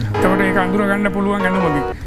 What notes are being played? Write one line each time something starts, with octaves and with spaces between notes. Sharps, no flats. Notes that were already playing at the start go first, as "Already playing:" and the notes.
B2 A#3 D#4 G#4
A#4 C#5
B4
F#4 A#4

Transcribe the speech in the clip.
තකොට ඒ අඳුර ගන්න පුළුවන් ඇඳුමකින්.